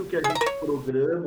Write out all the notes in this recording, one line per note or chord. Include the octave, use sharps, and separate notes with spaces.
G#4
E5
A#5
A#4
C#5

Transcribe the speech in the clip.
o que a gente programa